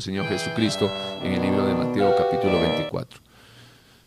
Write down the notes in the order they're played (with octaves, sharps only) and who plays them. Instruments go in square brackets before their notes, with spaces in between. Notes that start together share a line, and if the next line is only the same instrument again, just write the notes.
[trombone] E3 [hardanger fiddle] G#4 G5
[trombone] G2 [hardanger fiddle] E5
[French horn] B2 [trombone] D#3 [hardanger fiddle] D4
[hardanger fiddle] F#4 [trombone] G4 [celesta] B4 F5 F6
[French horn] D#2 [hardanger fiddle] D5 E5